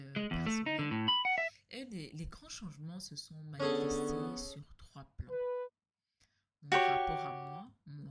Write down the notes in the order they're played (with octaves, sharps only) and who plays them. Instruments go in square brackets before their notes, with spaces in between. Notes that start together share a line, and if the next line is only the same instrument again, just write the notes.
[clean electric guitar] G#3
E2
A3
D#4
D3
A2
B5
F#5
E5
[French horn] D3 [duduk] B3 [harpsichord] C#4 G#4 A4
[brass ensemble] B4
[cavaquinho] F#4 G4 B4 C#5